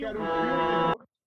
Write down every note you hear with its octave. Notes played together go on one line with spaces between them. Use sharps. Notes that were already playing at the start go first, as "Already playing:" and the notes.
E3 F3 A#3 C#4 E4